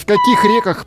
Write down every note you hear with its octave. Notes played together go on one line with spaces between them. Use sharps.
B5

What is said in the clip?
В каких реках